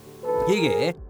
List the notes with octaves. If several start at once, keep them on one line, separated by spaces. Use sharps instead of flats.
C#2 C3 E3 A4 B4
G#4 A#4